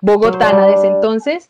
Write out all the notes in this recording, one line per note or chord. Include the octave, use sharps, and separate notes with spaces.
F#3
C5
D4
G3